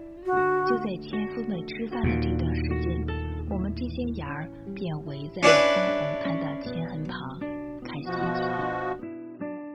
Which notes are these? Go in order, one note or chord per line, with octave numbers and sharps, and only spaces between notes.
F#4
D#2 A#2
C#4 D4 E4 B4
B2 F3 F#4